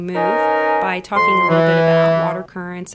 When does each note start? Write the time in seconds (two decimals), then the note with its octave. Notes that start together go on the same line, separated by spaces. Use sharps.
0.15 C#4 D#4 A#4 B4 D#5 G#5
1.14 F2 C6
1.49 E3